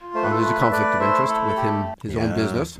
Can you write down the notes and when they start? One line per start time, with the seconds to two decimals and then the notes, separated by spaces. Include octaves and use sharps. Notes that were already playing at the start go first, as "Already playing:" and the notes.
Already playing: F4
0.14 A3 C5
0.23 B4
0.31 A4
0.40 A3 B4
0.60 E5
0.72 A3 B4 D5
1.00 E4 C5 E5
1.28 A3 A4
1.48 A4
1.57 G4